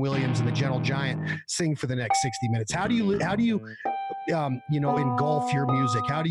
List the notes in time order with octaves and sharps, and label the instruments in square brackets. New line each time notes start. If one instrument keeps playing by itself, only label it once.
[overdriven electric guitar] G2 D#3
[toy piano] G5
[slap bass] D2
B1
G2
A1
F#1
A2
[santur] G5
B3
D#6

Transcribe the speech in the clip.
Williams and the Gentle Giant sing for the next 60 minutes? How do you, how do you, um, you know, engulf your music? How do